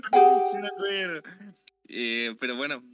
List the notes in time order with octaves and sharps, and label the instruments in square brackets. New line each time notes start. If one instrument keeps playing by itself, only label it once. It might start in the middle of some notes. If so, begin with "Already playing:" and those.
[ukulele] G4 G#4 F#5 G5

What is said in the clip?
sí me acuerdo. Eh, pero bueno,